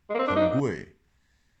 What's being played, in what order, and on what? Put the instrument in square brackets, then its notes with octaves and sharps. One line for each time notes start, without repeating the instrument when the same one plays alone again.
[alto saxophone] G#3
A#3
C4
D4
D#4